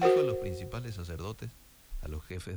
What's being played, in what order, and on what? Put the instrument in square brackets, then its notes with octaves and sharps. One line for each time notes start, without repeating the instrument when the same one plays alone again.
[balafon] F#4 A#4 C5 F#5